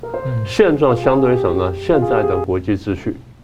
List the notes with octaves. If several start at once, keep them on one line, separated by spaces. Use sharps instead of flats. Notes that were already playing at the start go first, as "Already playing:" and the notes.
A#4
C5
G#4
F4
G#4
G4
G4
F4
G#4
G4
G#4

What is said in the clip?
嗯，现状相对于什么呢？现在的国际秩序，